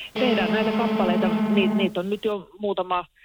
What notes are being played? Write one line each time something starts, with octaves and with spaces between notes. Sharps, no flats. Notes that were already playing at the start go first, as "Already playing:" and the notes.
G#3 A3